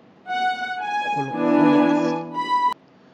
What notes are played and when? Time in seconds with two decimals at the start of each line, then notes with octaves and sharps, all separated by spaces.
0.29 F#5
0.82 G#5
1.33 E3 B3 D4 G#5
2.37 B5